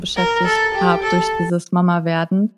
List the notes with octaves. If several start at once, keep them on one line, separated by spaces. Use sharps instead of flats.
A#4
A4
G4
A4